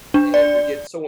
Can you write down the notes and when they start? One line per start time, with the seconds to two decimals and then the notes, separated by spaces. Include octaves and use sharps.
0.14 D4
0.34 D5